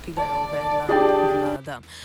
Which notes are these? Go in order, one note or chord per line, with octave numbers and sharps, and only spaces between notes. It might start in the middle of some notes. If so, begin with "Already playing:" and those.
D5 A5
D4 G4 G#4 D5 G5